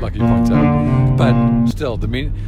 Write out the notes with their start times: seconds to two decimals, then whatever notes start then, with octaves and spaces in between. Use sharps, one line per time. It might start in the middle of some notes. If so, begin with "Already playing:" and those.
0.20 A#2
0.54 D3
0.86 C3
1.19 A#2